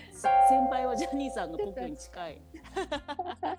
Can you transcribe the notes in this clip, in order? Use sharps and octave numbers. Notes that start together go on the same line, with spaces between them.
C5 C#5 F5 G5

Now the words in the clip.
先輩はジャニーさんの故郷に近い。